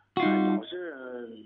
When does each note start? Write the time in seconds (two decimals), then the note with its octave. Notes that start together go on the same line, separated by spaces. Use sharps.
0.17 F#4
0.20 F4
0.23 D#4
0.25 G3